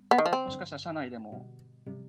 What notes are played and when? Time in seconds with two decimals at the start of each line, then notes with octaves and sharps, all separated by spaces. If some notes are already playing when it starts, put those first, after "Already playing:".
0.11 B3
0.18 D#3
0.26 F3
0.33 C4